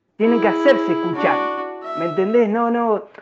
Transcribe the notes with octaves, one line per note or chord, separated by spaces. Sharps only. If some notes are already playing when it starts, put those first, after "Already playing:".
E4 G#4
D4 F#4
E5